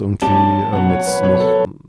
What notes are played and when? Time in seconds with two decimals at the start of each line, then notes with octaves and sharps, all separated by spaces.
0.22 B1 A2 G3 C#4 G4 A5
0.73 B1 B2 F#3 F#5
0.90 C#5
1.07 B4
1.23 B1 B2 F#3 C#5
1.40 A4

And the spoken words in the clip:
irgendwie ähm, jetzt noch,